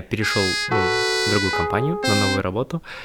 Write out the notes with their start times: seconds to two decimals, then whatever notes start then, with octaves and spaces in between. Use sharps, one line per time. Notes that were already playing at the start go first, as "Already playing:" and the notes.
0.22 G#4
0.72 F#4 A4 B4
1.53 G#4
2.04 C4 C5